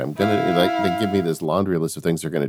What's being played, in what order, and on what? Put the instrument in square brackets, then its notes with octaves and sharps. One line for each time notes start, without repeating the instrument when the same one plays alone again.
[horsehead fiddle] E4 F5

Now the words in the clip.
I'm going to like they give me this laundry list of things they're going to